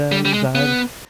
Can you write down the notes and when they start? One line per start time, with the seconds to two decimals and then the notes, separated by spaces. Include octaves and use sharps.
0.12 G3
0.25 G3
0.33 G#3
0.55 B3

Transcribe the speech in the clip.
eh, der